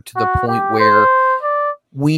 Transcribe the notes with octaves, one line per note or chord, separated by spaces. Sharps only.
F#4
G4
C5
D5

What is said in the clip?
to the point where we